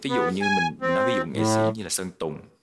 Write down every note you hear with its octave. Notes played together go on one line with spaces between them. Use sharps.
B3
G#5
C4
A2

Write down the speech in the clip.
ví dụ như mình mình nói ví dụ nghệ sĩ như là Sơn Tùng